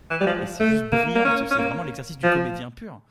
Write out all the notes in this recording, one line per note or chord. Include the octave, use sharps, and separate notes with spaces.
E3
G3
F3
A3
A#3
A#3
C#4
C#4
A#3
F3